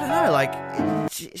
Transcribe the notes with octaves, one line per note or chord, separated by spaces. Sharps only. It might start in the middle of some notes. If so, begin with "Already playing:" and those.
Already playing: F#2 C#3 F#3 F#5 A5
E5 G#5
G#2 D#3 A3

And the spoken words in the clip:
don't know. Like, she,